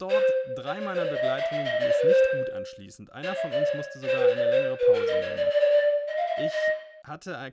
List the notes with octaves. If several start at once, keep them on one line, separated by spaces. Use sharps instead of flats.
C5
C#5
C#5
C5
D5
C#5
D#5
E5
E5
E5
D#5
D5
C#5
B4
C5
C#5
E5
D5
C#5
C#5
C5
B4
C#5
D5
C5
B4
A#4
D#5
C#5
D5
D5
C#5
D5
D#5
F5
E5
D#5
D#5